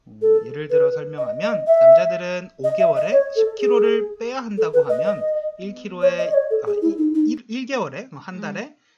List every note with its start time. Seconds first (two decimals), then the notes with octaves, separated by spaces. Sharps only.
0.22 A4
0.70 B4
1.18 D#5
1.42 D#5
1.67 E5
2.64 D#5
2.79 E5
2.96 D#5
3.12 C#5
3.36 A4
3.60 G#4
4.58 A4
4.74 B4
4.89 D#5
5.06 D#5
6.02 C#5
6.19 D#5
6.30 D#5
6.34 C#5
6.51 A4
6.67 G#4
6.82 E4
6.98 D#4
7.15 D#4